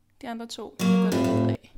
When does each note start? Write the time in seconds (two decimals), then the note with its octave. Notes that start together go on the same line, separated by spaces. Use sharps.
0.79 F#3 A#3
1.12 F1 A2
1.24 A2